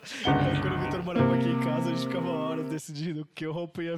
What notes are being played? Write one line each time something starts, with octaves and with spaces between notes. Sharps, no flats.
G1 C#2 F#5 G7
C3 A#3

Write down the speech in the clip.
Quando o Vitor morava aqui em casa, a gente ficava horas decidindo que roupa ia